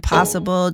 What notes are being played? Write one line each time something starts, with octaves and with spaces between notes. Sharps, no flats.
E3 G3 A#3 D#4 G#4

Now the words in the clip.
possible